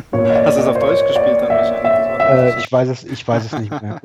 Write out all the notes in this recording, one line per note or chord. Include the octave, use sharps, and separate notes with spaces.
A#2 C#5
D#5
D5
D#5
C5
C#5
D5
E5
E5
E5